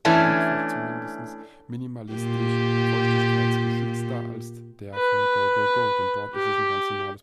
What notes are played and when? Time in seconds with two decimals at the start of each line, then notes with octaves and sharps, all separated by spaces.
0.05 E3 A3 C#4 D4
2.13 A#2 G4
4.96 B4
6.35 G4